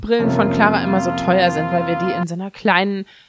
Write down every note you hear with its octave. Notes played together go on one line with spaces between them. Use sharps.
F2 C3 F3 A#3 C#4 F4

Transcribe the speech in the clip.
Brillen von Clara immer so teuer sind, weil wir die in so einer kleinen